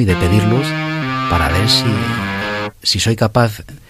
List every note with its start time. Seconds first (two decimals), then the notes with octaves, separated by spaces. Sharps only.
0.10 F3
0.56 D#3
1.02 C3
1.49 C3
1.95 A#2
2.19 G2
2.41 G#2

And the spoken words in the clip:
y de pedir luz para ver si, si soy capaz